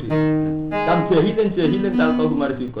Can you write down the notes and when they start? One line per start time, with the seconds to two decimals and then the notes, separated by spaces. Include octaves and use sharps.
0.10 D#3
0.72 G#3
1.62 B3
1.93 B3